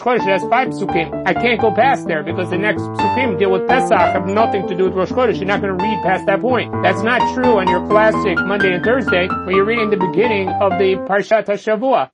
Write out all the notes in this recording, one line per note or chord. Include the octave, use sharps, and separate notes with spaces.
D3 A5
A3
D3
D2 G5
D3 E5
D2 F5
A2 G5
E3
G3
A2
E3
A2
G2 A5
A#3
A#3
F3 G5
G2
E5
F5
G2
C4 G5
A3
F2
F2
D3
F2
A#3 A5
E3
E3
A2
A2
G3
E2 A#5
E2 A5
E2 A#5
E3 C6
E2 C6
E2 F6
D3 G6
F2 A6
F2 F6
F2 E6
D3 D6
A3 D6
D3 A#5
G2 A5
G2 G5
C4 F5
C4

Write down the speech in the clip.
Chodesh that has five psukim. I can't go past there because the next psukim deal with Pesach have nothing to do with Rosh Chodesh. You're not going to read past that point. That's not true on your classic Monday and Thursday where you're reading the beginning of the Parshat HaShavua.